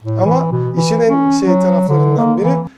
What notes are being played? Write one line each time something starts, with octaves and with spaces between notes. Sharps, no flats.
A2
E3
B2
E3
C#4
F#3
D3
A#3
E3